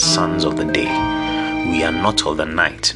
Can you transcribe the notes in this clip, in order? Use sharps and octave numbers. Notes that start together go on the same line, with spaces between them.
E3 D#4
G5 A#5 C6 D6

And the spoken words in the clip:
sons of the day. We are not of the night